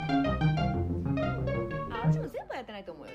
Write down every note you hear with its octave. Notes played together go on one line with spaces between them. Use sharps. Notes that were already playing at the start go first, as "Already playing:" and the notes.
Already playing: D#2 G5
C#3 F5
C2 D#5
D#3 G5
C2 F5
F2
F2
C#3
D#5
C2 F5
C2
C#5
A#2
D#2 C#5
D#2
A#4
D#3